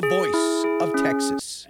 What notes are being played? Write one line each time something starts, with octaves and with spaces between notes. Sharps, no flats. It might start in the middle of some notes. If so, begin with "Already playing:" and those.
G#4
E4
G#4
C#4